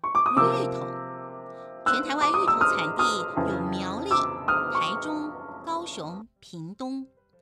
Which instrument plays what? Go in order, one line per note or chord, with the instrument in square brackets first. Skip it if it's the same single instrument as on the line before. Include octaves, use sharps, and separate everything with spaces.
[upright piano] C#6
D6
D#6
C3 F3 A#3 D6 E6
E6 F#6
D6
D#6
E6
D#6 F6
D#6 F6
F2 C#3 E3
D6 E6
D#6 F6
C#6